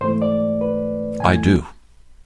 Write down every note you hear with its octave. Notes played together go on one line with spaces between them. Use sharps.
G#2 E3 A3 C5
D5
B4
A2 E3 A3 G#5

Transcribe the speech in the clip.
I do.